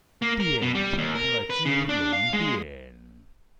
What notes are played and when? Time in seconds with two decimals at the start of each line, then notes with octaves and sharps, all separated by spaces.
0.22 A#3
0.40 A#4
0.62 B2
0.75 G3
0.98 D#2
1.15 A#4
1.50 B4
1.65 C#3
1.89 D4
2.13 F5
2.33 G#3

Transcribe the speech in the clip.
变成了金龙殿。